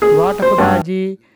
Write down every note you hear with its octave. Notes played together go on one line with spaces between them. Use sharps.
G#4
C5
G2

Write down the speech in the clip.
वाट ख़ुदा जी